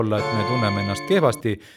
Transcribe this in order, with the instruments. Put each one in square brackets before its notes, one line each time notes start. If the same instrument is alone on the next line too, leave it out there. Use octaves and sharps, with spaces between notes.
[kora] D3 [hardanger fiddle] F4 [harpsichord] C#5 A5 [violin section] C#7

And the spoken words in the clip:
olla, et me tunneme ennast kehvasti